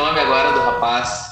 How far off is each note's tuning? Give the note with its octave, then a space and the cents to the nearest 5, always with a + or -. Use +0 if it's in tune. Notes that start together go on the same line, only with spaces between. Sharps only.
B4 -30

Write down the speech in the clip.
nome agora do rapaz.